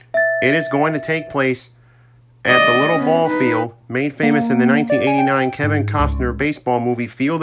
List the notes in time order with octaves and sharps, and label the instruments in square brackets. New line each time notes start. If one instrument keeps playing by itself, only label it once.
[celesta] E5 A6
[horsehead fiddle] D5 D#5
B3 C#4
D#4 B4
[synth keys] A#3
D5
G#5
G5
G#2
C#2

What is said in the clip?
It is going to take place at the little ball field made famous in the 1989 Kevin Costner baseball movie Field